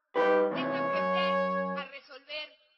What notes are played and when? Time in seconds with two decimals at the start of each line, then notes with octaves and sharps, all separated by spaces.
0.16 G3 D#4 G4 B4
0.51 E2 G#2 C3 C#5
0.93 F#2